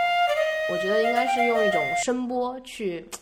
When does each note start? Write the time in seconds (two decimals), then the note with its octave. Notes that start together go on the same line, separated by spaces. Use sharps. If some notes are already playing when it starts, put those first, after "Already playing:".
Already playing: F5
0.29 D5
0.36 D#5
1.03 F5
1.16 F5
1.27 G5
1.38 F5
1.54 D#5
1.72 F5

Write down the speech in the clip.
我觉得应该是用一种声波去